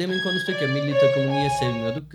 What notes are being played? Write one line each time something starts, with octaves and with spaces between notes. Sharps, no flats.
G#6
D5
C#5
G#5
C#5